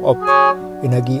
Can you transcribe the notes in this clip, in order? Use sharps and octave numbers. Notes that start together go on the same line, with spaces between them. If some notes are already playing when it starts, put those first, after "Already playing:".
G#4 C#5 G#5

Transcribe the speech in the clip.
ob Energie